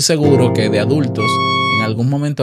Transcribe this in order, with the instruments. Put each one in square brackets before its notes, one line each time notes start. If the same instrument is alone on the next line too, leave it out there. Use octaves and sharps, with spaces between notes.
[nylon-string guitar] G#2 F3 F5 [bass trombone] C3 [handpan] E4 G4 A#4
[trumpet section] C#6